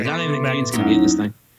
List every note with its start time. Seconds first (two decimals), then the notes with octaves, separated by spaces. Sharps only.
0.05 B3 A4 B4 E5 C6 D6
0.73 F#3 A#3 C#4 D#4 E4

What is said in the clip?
and I don't even think Kane's going to be in this thing.